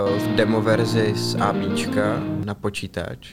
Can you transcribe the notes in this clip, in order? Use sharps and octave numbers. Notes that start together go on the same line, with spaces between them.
A#2 F3 D#4
A#2 F3
G2 D#3 A#3
G3
A#3
C4
G2 D#3 D#4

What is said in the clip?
v demo verzi z ABčka na počítač.